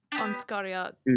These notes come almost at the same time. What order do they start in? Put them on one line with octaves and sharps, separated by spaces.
D4 G4 B3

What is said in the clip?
on Sgorio mm.